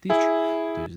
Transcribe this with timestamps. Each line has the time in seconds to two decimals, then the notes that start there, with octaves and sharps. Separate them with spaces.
0.10 E4 G#4